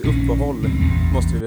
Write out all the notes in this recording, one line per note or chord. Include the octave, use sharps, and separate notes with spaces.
A#1 D#3 C#4
C#2 G2 C4
A1 E2 G2 A#2